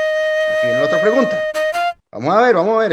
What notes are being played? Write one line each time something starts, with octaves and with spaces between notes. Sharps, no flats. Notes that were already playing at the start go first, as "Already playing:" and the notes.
Already playing: D#5
D#5
F5